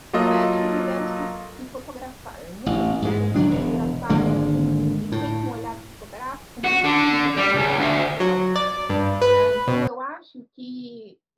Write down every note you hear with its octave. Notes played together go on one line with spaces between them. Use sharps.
F#3 A#3 F4 A4 D#5
A1
G#2 G#3
D3 D#3 F#3 D4
E1
G#1 D3 G#3 A#3
A2
F#4
D3
G3
C#2
D2
F#3
D5
G2
B4
B2